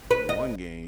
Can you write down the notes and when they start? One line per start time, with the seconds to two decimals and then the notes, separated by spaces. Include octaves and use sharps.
0.11 B4
0.29 D#5